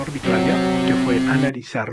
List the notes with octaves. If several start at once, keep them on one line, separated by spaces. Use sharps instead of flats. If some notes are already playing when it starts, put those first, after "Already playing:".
C3 F#3 C4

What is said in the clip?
arbitraria, que fue analizar